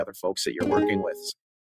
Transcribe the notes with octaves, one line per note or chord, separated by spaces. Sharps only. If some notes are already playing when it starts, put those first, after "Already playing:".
C4
D4
G#4
D#4
G#4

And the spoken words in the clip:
other folks that you're working with.